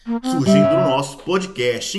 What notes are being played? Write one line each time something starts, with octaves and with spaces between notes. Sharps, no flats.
A#3
C4
G3 E5
C#3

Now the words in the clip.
surgindo no nosso podcast.